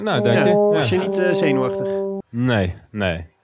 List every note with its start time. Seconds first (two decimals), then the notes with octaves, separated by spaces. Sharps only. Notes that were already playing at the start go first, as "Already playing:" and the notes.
0.13 G#3
0.98 G3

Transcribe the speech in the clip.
Nou, dank je. Was je niet zenuwachtig? Nee, nee.